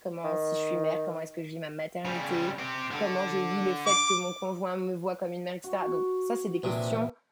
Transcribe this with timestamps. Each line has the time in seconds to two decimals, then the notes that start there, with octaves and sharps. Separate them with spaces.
0.24 D#3
2.05 C#3 G3
2.59 C4 G4
2.91 D3
3.86 D6
5.64 F#4
6.63 A#1 C3 E3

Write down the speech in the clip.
comment, si je suis mère, comment est-ce que je vis ma maternité, comment je vis le fait que mon conjoint me voit comme une mère, etc. Donc ça, c'est des questions